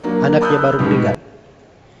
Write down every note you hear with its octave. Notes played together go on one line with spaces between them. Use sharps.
F#3 A#3 D4
A5 B5 D#6 E6 F#6 G6
G#2 B2 G3